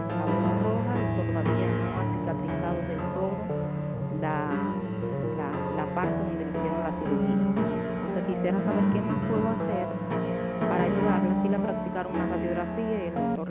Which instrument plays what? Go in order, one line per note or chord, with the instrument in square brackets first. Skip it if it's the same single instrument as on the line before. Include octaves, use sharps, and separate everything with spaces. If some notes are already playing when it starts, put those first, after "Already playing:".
Already playing: [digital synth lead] A2 [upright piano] E3 E4
[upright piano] F3 F4
G2 G3
[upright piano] F2 F3 [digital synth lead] A2
[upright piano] E2 E3
A#1 A#2
[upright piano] D2 D3 [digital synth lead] A2
[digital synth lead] A#2
C#3
[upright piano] E2 E3
F2 F3
[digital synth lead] D3
A#2
C#3
A#2
[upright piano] G2 G3 [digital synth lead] C#3
[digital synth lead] A#2
A2
A#2
C#3
A#2
[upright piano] F2 F3 [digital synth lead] C#3
[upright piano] E2 E3 [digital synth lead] D3
[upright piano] D2 D3 [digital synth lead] E3
[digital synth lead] E3
F3
[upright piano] C#2 C#3 [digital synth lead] G3
[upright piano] A#1 A#2 [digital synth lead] A3
[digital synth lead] G3
F3
G3
[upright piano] A2 [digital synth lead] F3
[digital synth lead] A3
[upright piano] G2 [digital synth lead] G3
[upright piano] A2
[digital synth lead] A#2
[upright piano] G2 [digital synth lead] C#3
[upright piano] A2
G2
[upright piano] A2 [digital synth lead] E3
[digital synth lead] F3
E3
[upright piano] A#1 A#2 [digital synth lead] F3
[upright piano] A#1 A#2 [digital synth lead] A3
[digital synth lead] G3
[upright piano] C#2 C#3 [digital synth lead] F3
[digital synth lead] G3
[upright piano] D2 D3
[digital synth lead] G3
A3
[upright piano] D3
E2 E3
[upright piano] C#3 [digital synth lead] A#3